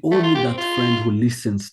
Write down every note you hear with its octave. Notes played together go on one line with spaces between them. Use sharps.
A3
F4
G4
C4
F4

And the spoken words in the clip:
all need that friend who listens